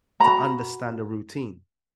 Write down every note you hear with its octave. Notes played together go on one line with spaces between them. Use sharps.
F#4 A#5 B5